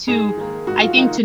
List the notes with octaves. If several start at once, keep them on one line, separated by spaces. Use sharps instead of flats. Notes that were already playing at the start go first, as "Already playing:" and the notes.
G#2 G#4
D#3 A#3
G#2 F#4
F4
D#3 A#3 D#4